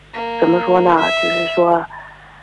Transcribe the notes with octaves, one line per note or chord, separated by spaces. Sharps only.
A#3
E5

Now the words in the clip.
怎么说呢？就是说，